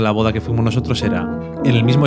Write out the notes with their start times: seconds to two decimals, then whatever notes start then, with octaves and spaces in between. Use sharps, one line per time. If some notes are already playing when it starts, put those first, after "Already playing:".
0.17 E2
0.46 D3 A#3
0.73 E2
1.01 D3 A#3
1.29 E3
1.56 A#3 C#4 E4
1.85 E3